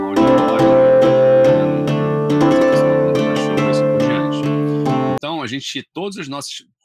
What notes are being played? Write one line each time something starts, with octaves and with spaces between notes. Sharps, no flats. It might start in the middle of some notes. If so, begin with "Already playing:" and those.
Already playing: D4 G4
C3 A3 C4 E4
D4
C4
D4
C3 A3 C4 E4
C3 A3 C4 E4
D3 A3 D4
D3 A3 D4
D3 A3 D4
C4 E4
E4 A4
A4 D5
D3 A3
D3 A3 D5 G5
D5 G5
D3 A3 C5 E5
D3 A3 D4
D3 A3
C3 A3 C4